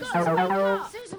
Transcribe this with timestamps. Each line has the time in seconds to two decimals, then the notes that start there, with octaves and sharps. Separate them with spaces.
0.14 F3
0.26 E3
0.37 F#3
0.50 G3